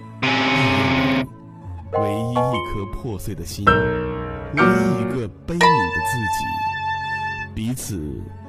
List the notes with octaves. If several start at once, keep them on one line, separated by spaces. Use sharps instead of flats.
C3 C#4
A#4 C5 D#5 F#5 G5 C6
B4 D#5 F#5 G#5 A5 C#6
F4 C6 C#7 G7
B1 A#4 E6 G6
A#2 F#3 D6 F6 G6 C#7
A#4 A5 B5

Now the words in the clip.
暗夜里，唯一一颗破碎的心，唯一一个悲悯的自己，彼此